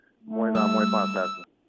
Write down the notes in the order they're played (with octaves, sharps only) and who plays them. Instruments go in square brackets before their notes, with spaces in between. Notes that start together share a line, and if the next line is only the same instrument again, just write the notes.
[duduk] A3
[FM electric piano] G3 [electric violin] E6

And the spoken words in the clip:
moins en moins penser à ça.